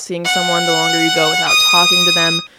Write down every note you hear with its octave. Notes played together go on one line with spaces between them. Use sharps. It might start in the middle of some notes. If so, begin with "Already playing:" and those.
F#5
D#6